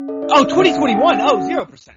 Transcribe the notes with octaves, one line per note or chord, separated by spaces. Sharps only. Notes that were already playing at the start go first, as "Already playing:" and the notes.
Already playing: C#4
A4 D#5
E4 D5
C#4 D#5
C#4 E5
A4 F#5
E4
G5
C#4
A4 F#5
F#4
C#4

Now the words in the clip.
Oh, 2021. Oh, 0%.